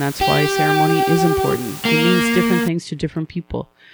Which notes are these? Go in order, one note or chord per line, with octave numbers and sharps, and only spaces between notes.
G4
A#3